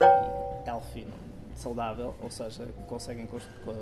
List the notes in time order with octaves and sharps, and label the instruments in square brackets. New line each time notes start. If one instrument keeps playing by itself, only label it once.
[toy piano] B4 C#5 D5 G5 A#5